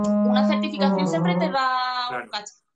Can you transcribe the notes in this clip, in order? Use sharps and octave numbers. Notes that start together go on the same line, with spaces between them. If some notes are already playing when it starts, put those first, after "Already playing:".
Already playing: G#3
G3
F#3
E3
F3
F#3